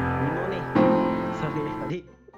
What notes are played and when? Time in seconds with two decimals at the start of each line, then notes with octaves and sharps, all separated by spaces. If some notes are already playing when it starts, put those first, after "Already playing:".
Already playing: F1 F2 C3
0.75 A2 F3 C4 D#4